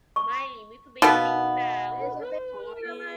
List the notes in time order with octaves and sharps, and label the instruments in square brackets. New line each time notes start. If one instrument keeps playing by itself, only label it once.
[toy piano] C#6
[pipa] B2 B3 [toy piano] D#4 A#4 F5